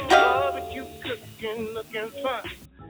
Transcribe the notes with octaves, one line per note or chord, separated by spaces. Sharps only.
F#4 G4 D#5 F5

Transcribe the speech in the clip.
Barbecue cooking, looking fun.